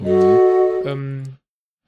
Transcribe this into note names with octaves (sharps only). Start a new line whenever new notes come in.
F#4 A4 D#5